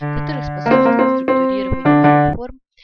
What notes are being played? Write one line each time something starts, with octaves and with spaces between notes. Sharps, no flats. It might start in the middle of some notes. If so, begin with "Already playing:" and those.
Already playing: D3 D4
A#3
C4
A#3
C4
C4
D3 D4
D3 D4